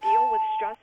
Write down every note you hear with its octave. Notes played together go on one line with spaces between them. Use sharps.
A5